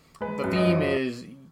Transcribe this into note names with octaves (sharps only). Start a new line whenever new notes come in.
G#3 B4
F#2
D#5
F3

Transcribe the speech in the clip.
the theme is